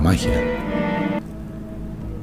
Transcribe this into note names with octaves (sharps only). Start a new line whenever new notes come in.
E3 F3 A#3 D4 A#4 B4
E3 F3 G3 A#3 D4 D#4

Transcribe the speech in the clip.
magia.